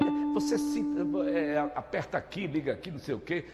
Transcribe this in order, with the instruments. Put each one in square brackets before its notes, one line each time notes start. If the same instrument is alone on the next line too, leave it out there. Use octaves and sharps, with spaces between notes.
[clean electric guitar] D4 A5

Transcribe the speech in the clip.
Você se, é, aperta aqui, liga aqui, não sei o quê.